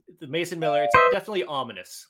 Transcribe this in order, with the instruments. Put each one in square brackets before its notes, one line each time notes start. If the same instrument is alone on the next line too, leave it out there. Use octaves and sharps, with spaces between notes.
[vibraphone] D5 F5
[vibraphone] B4 [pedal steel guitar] C5 D#5 E5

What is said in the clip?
the Mason Miller. It's definitely ominous.